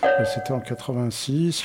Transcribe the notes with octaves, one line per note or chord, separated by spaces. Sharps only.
C#5 D5 F#5